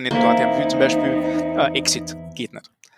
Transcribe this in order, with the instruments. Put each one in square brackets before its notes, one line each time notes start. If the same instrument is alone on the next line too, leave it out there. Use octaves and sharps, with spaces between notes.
[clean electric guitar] E2 E4 [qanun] A#3 [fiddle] C4 [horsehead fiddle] D#4